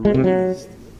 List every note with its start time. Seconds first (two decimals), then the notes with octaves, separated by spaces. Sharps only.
0.05 G#3
0.14 C3
0.24 F#3